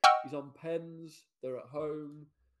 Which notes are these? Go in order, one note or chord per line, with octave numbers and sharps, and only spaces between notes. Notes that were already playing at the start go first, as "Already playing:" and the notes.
D#5 F#5 G5 C#6 E6 F6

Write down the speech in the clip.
He's on pens. They're at home,